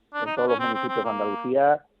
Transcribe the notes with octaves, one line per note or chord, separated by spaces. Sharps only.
D4
D#4
D4
C#4
C4
C4
C4
A#3